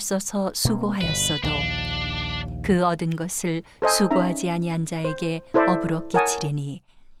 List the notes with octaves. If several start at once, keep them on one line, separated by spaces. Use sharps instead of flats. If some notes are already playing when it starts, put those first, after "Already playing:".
B2 A#3 C4
G1 B2 B4
A#1 D#2 D4
A4 C5 D#5 G#5
C#4 D#4 E5 A#5
C5
E4 A4 C5 D5 E5
A#4 C#5 F#5 G#5 A5 D#6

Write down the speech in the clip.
써서 수고하였어도 그 얻은 것을 수고하지 아니한 자에게 업으로 끼치리니